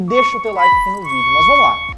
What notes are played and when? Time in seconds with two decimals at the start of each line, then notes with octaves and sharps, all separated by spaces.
0.11 C#6
0.57 B5
1.04 C#6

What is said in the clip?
deixa o teu like aqui no vídeo. Mas vamos lá.